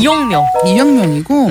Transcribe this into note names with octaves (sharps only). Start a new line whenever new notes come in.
A#5 D6 C7 E7 F7
F#5
B4 D#5 A#5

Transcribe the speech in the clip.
이영명. 2억 명이고